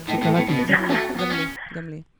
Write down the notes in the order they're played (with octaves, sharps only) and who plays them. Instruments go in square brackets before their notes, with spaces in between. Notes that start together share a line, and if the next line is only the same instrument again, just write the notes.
[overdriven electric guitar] A2 [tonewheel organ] D#4
[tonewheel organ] B3
[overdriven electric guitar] A2
[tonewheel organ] A3
[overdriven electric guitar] A2 [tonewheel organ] B3
[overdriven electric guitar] B2 [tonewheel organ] C#4
[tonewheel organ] B3
C#4
E4
[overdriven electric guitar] A3 [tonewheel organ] F#4
[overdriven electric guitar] B3
C#4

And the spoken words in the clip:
כשקראתי את זה. גם לי, גם לי, גם לי.